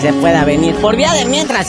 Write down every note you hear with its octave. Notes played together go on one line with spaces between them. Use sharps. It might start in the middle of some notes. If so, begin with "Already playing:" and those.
C#3 C#4
F#1
G#3
F#2
C#3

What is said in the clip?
se pueda venir. Por vía de mientras